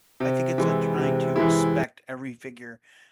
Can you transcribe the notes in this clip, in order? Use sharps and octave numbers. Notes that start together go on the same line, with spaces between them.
C3
E3 G#3 E4
C3
E3 G#3 E4